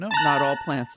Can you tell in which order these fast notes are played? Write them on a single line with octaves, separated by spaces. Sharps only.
A5 A#5 F#6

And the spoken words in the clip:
know. Not all plants